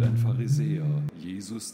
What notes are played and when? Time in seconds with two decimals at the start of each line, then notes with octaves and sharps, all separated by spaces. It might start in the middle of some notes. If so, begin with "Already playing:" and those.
Already playing: A#2
0.31 C3
0.49 D3
0.66 D#3
0.83 D3